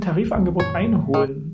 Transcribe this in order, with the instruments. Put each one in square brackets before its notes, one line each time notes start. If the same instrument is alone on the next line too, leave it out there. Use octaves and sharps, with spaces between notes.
[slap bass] C#2 C4
[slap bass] F#2 A#2 D#3 [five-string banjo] C#5
[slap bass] A2 A3
[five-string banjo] D#3